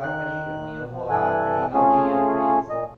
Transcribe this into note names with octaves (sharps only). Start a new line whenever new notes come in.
D#3 F#6
F3
G2 E3 A4 G#5 F#6
A3 C#4 F4 G#4
A#2 D#5